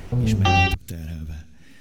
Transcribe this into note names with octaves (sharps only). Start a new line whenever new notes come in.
B2
A2
G2
F#2 G4